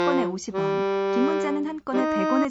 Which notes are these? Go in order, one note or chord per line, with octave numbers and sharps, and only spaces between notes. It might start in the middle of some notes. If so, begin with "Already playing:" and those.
Already playing: F3
G3
G3 D#4